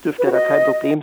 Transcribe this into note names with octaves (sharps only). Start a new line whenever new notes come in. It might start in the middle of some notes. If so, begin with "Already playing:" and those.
B4
F#4
D#5